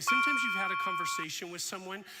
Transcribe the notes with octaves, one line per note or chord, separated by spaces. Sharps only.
C#6 F6 D7